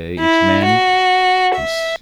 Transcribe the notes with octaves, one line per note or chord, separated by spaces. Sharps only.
E4
F#4
E5